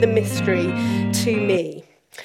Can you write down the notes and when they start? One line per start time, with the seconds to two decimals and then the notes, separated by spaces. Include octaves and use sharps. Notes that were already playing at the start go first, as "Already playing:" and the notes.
Already playing: G#2 G3 C4
0.30 C4
0.36 G#2 F3 G#3 A#3
0.52 C4
0.68 A#3
0.84 G#2 G3
1.33 A#2 G#3 C4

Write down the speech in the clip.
the mystery to me.